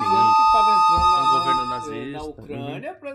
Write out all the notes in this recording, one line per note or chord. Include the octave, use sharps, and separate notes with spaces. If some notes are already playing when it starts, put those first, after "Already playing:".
A5 D#6